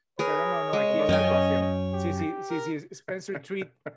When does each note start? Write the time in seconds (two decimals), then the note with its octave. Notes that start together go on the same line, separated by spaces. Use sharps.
0.19 G#4 A#4 B4 C#5
0.73 G#3 D#5
1.09 F#2 C#4 G5 G#5
1.62 C#5
1.94 G4
2.50 A#4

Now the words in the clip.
pero no, no, aquí es la actuación. Sí, sí, sí, sí, Spencer Treat,